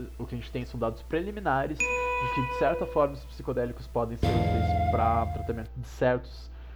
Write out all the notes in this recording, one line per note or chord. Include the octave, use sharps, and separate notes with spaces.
B4 D#7
E2 G#2 D3 F5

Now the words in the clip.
o que a gente tem são dados preliminares de que, de certa forma, os psicodélicos podem ser úteis para tratamento de certos,